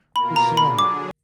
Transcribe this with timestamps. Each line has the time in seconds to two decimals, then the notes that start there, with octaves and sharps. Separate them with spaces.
0.15 B2 A#3 F4 A#4 B5
0.36 A#5
0.57 D3 F#3 D4 G#4 B5
0.79 D6